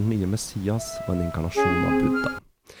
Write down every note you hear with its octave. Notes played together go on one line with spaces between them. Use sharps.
E5
C#4 G#4
C4
F6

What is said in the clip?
den nye Messias og en inkarnasjon av Buddha.